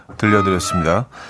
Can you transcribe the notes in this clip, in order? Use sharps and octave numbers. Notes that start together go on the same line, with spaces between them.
G2 D4 D#6
D#5 E5 E6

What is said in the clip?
들려드렸습니다.